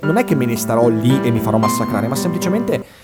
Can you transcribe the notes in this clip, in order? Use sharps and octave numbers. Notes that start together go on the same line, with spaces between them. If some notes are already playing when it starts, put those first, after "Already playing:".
G3 F6
A2
A2
E3
G3
A2
B2 C6
B2
G3
G3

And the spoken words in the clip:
non è che me ne starò lì e mi farò massacrare, ma semplicemente